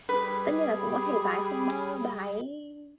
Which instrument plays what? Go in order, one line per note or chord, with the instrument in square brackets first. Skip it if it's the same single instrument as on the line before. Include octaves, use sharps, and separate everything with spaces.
[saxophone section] G3 G#4 [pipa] B4 [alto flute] B5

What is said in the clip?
Tất nhiên là cũng có thể bà ấy không mơ, bà ấy